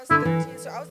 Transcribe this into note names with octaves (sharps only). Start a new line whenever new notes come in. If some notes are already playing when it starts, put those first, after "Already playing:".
D3 E4
E3